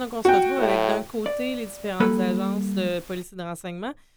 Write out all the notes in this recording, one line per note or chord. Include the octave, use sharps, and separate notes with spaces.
F#4 G5
A2
D5
G3 A#3 A4 B4 B5